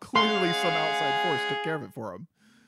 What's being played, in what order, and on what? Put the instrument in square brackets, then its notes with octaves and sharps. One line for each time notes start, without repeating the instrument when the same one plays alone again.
[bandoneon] G#3 C#4 F#5 [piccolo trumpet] G#4 [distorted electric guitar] F5 [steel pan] C6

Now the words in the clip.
clearly some outside force took care of it for them